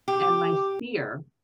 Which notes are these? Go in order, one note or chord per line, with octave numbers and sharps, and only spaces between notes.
G4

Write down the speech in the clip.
and my fear,